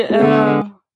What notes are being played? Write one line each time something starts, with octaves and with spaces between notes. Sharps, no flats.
G#3
D3 B3